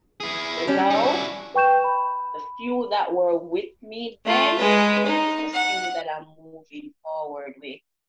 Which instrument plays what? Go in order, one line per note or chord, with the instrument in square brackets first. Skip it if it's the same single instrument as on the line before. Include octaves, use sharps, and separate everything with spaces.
[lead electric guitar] E4 G#4
[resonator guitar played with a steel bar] G3 C#4 D4
[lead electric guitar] D#4 A4
E4 F#4
[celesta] B4 G5 C#6 G6 E7
B5
[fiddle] A3 F4
G#3 B4
D#4
F#5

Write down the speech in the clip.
So now, the few that were with me then is the few that I'm moving forward with.